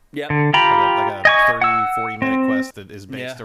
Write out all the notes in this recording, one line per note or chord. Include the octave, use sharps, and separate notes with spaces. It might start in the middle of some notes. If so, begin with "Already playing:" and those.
D3
F4 G4 G5 A#5 B5
D#5 G#5 C#6
F#5 E6
C4